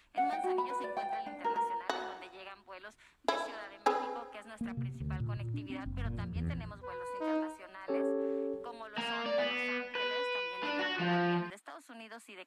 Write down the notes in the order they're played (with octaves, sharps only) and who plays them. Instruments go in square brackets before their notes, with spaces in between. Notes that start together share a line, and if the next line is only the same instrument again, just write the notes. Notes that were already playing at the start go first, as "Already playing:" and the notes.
[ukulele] F#5
G5
F#4
B5
B4
D5
G5
G5
D4
A#4
A#4
[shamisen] F#4
E4
C4 G#4 B4
[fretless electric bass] A#3
C3
D2
A#2
A#2
D4
C4
F#1
A#2
F2
E2
A#1
[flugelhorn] B4
D#4
[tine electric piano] C#4 G4 A4 C#5
[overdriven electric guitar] A#3
D5
B3
B4
D4
F#4
F3